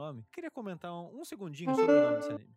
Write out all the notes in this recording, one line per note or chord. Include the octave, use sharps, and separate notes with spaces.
C4
A4
D4